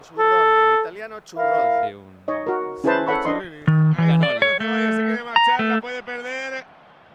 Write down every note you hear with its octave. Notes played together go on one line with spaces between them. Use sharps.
A4
E4 A#4 F5
D#4 C#5 D#5
F#4 A#4
C#4 E4 G#4 B4 C5 A5
A4 C#5 F#5 B5 C#6
D4 D#5 C6
D#3
E3
D5
C#5
A3
A#5
A3